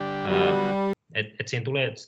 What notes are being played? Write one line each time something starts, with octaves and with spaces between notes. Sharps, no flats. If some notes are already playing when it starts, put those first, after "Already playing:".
Already playing: D3 G3 D4 G4
D3 F#3 G3 B3 F#4